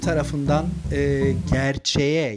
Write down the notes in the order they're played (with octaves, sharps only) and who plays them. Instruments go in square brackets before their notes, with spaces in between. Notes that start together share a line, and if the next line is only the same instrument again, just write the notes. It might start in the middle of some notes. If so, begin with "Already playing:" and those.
[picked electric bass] B1 E3 C#4
C#2 E3 F#3
F1 C#2
A#1 F#2 E3 G3
F2 D3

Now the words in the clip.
tarafından e, gerçeğe